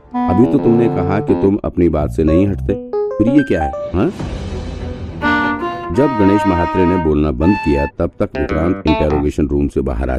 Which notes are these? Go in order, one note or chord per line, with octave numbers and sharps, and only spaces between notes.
B3
E2
F2 D3
F2
A#1
C#5
C2
B3
G#4
C5
C#4
G6
G5
D5
A#3 D4
F4
D#4
A5
C3
G2
A3
A#1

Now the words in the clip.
अभी तो तुमने कहा कि तुम अपनी बात से नहीं हटते, फिर ये क्या है, हा? जब गणेश महात्रे ने बोलना बंद किया, तब तक विक्रांत इंटेरोगेशन रूम से बाहर आ